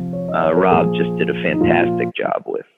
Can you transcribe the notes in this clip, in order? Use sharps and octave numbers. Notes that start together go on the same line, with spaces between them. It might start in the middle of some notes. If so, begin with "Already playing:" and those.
Already playing: C3 F3
C#5
D#5
C#5
A#4
A#2 F3 G#4
D#4
A#2 F3 F4
F4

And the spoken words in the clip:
uh, Rob just did a fantastic job with.